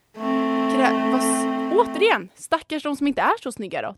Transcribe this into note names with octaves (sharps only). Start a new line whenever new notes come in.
A3 C4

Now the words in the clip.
Krä, var, återigen, stackars de som inte är så snygga då.